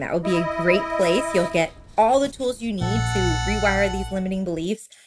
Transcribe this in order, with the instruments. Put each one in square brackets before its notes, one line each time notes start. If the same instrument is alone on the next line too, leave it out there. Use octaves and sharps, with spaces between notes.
[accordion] E4 D#5
[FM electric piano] A#1 [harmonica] A4 F#5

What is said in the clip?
That would be a great place. You'll get all the tools you need to rewire these limiting beliefs